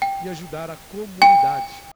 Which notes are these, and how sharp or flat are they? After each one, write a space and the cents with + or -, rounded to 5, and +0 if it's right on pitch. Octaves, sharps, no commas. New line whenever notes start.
G5 +5
G5 +30